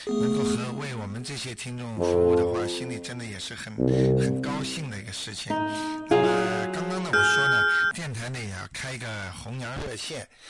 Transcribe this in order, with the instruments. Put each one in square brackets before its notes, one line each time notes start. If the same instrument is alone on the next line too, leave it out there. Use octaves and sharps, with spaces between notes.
[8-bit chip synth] A3 B3 G#4
[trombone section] F2
[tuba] C2
[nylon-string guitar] D#4
F#3 F4 G#4
[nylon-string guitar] G#4 [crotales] F6 G6